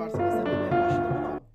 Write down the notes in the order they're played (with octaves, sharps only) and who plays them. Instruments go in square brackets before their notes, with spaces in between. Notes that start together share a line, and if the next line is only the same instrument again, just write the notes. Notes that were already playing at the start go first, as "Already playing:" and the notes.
Already playing: [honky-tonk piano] A3
G1
[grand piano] F4
[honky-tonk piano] A3
[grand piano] D4
[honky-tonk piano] G1
[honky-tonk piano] D2 [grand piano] F4
[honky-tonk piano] D2
D2